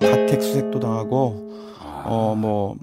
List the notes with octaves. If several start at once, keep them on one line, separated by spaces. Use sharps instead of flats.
A3 G#4 C5 D#5 E5 G#5